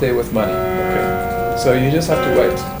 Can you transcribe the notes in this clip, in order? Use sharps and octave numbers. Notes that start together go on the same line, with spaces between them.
F#3 E5
A#3
A#2
C#3
F#3 C4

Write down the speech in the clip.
there with money. Okay, so you just have to wait.